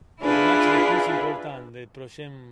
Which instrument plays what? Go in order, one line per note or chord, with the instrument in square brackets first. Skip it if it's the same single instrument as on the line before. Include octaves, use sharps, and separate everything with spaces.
[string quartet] D4 E4 F4 G#4 B4